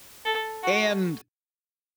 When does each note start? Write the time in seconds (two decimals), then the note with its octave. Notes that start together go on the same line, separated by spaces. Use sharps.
0.25 A4
0.63 F#4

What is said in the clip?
And